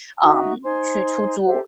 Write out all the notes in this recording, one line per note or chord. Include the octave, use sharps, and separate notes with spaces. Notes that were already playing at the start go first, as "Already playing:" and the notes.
D#4 F#4 E5
D#4 C5 G#5 C6
G4 A4 C5 E5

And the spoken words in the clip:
嗯，去出租。